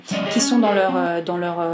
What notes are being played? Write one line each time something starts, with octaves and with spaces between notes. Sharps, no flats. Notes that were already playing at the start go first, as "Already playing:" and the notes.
F#3 G#3 C#4 D5 D#5
G4 G#4 C#5 D#5
C#4
G#4 A4 B4
C4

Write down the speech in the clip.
qui sont dans leur, dans leur